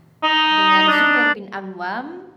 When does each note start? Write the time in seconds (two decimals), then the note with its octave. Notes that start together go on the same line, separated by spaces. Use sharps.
0.23 D#4
0.88 D4